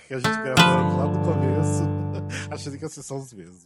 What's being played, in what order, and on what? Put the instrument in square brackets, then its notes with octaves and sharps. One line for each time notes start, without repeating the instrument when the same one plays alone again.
[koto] A3
[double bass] G2 D3 [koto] F3 B4